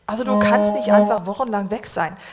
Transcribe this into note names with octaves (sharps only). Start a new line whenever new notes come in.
G#3
G#3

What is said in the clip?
Also du kannst nicht einfach wochenlang weg sein.